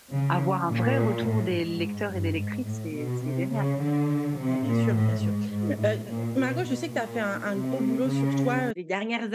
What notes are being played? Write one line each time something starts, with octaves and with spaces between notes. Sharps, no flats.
C#3
A#2
A2
G#2
G2
G#2
A2
B2
C3
C#3
D3
C3
A#2
A2
G#2
G#2
A2
A#2
B2
B2
A#2
C3
C#3